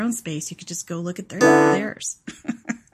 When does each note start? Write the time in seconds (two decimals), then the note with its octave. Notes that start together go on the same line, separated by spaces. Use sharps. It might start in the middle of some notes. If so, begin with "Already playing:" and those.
1.41 D3 B3 C#4 E4 E5